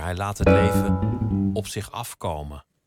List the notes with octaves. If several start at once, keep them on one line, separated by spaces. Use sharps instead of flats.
E2
F#2 C#4 E4 B4 D5
F#2
G2
F#2
A2
B2
A2
G2